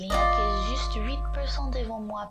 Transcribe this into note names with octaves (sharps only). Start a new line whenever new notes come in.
G#1 F4 D5 D#5